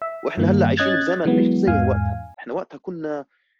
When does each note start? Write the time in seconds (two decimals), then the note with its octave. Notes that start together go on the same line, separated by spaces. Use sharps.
0.02 E5
0.38 G2 D#3 A#3
0.77 C#4 D#5 F#6 G#6 A6
1.25 E3 F#3 G#3 B3
1.67 E2 G#2 F5 G#5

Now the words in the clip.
وإحنا هلأ عايشين بزمن مش زي وقتها. إحنا وقتها كنا